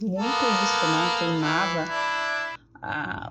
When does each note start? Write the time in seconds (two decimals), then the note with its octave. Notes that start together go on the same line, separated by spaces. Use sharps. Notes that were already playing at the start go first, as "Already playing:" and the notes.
0.18 A#3 B3 A4
1.40 E3
1.88 D4 E4